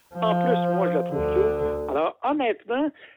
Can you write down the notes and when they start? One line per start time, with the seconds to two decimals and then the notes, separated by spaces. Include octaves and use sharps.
0.15 F3
1.12 D2 D3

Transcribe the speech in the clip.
En plus, moi, je la trouve cute. Alors, honnêtement,